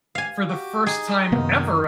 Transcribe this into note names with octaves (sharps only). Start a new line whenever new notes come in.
F5 G#5
F#4 G4 D6
D#4 G#4 D#5
F#2 C3 D#3 A#3 B3